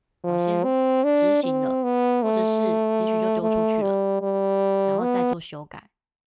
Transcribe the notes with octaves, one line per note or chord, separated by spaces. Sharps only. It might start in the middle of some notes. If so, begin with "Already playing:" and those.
F3
C4
D4
C4
B3
A3
A3
G3
G3
B3